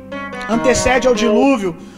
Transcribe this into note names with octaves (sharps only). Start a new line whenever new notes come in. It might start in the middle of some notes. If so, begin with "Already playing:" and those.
C#4
B3
D#3
F#3
F#3
G#3